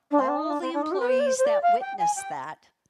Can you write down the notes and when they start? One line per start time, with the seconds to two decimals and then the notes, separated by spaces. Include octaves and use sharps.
0.11 D4
0.20 C4
0.28 D4
0.38 D#4
0.50 D4
0.61 C4
0.73 D4
0.82 D#4
0.92 G4
1.00 B4
1.09 C5
1.20 D5
1.26 C5
1.38 C5
1.45 D5
1.62 F5
1.80 G5
1.99 G#5
2.16 G5